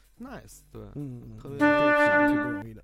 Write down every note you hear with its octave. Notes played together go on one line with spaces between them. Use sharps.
D4